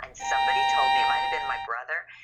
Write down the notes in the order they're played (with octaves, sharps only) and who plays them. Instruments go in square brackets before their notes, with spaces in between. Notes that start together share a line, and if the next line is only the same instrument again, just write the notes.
[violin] G5 A#5